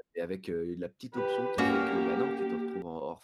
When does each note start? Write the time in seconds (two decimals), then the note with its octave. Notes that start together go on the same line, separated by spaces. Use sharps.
1.14 G4 B4
1.58 A#3 C#4 F#4 G4